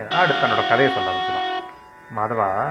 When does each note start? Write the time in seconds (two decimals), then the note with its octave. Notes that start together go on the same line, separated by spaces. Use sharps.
0.12 F#4 F5